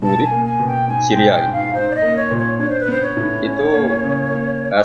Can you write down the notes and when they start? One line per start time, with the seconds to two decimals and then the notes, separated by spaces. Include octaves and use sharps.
0.02 B2 A5
0.23 G#5
0.31 A#3
0.45 G#5
0.59 B2
0.66 G5
0.88 G#2 G#5
1.10 G5
1.16 G#3
1.31 G5
1.45 G#2
1.52 F5
1.73 D#4 C5
1.91 D5
1.95 D#5
2.02 A#3
2.16 C#5
2.31 A#2
2.38 C#5
2.59 D4 C#5
2.69 C5
2.80 B4
2.88 B3 C5
3.02 C#5
3.17 A2
3.45 C#4
3.73 A#3
4.02 C#3
4.30 A#3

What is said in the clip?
di Syria. Itu uh,